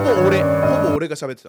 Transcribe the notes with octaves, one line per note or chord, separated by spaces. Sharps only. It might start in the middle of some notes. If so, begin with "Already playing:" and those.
Already playing: G2 B4
D#3 C#5
C#4 D5
G2 D#5